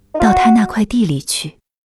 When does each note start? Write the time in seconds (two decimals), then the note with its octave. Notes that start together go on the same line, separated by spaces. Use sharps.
0.15 D#4
0.20 F4
0.25 F#4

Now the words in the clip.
到他那块地里去。